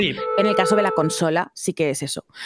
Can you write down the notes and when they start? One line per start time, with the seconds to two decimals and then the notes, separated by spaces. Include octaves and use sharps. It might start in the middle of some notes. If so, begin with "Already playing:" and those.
0.18 A4 B4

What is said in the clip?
En el caso de la consola sí que es eso.